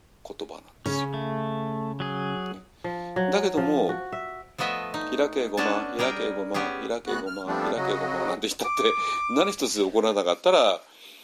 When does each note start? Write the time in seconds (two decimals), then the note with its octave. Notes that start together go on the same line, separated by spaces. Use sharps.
0.86 C#3 C#4
1.14 A3
2.00 F#3 G#4
2.84 F3
3.16 F#3
3.57 F3
3.89 F#4
4.12 E5
4.58 F3 A3 B3 D#5 E5
4.94 D#4
5.57 B3 C#4 D4 F#4 A5
5.99 G3 G#4 A#4 G5
6.54 B3 C#4 G4 G#4
7.07 D2 B3 F#4 F#6
7.26 F6
7.47 F3 G3 A3 B3 C4 D4
7.77 C#3 F#3 F#4 D#5
8.64 D6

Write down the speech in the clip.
言葉なんですよ。ね、だけども開けごま開けごま開けごま開けごまなんて言ったって何一つ起こらなかったら